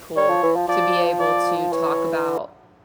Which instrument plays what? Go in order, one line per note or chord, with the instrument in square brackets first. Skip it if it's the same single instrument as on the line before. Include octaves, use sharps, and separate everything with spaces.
[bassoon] G3 [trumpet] C#5
[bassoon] F3
E3
F3
[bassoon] F3 [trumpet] D5
[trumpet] D5
[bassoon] E3 [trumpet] C#5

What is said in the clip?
cool to be able to talk about